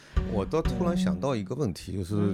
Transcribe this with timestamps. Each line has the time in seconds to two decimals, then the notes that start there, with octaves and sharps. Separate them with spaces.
0.16 F#3
0.65 F#3